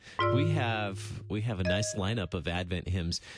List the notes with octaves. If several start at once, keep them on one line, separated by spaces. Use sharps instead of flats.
G#2 F4 D5 E6
D#5 G#6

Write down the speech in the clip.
We have we have a nice lineup of Advent hymns